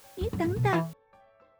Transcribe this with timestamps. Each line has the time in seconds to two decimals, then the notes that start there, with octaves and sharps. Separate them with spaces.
0.21 E2
0.33 F#2
0.44 G#2
0.56 B2
0.64 D#3
0.73 E3